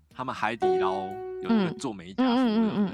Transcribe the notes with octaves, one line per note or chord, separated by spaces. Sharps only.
F#4